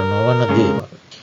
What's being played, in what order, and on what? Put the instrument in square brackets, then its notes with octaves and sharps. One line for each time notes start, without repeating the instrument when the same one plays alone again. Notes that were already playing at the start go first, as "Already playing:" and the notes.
Already playing: [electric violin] A#4
[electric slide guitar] C#3 G#3 C#4 G#4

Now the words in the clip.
නොවන දේවල්.